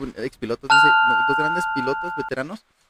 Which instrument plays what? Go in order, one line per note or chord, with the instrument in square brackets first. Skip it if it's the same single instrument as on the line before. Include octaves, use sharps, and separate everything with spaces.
[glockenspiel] A5 F6 F#6 F7